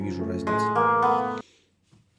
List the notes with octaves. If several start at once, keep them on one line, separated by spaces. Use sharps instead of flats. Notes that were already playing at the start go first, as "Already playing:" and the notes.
Already playing: F#2 C#3 F3
A3
A2 G#3
E3 A#3
A3 B3